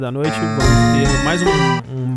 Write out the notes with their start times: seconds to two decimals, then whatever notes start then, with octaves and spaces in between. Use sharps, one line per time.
0.25 A2
0.60 E2 A#2 F4 G#4 D5 A#6
1.05 G#3 C#4 D4 A5
1.46 E3 G4 B5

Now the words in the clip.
da noite. Vamos ter mais um, um